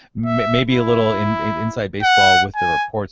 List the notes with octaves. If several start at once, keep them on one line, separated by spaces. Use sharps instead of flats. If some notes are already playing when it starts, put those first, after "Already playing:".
E5
E4
F#5
G#5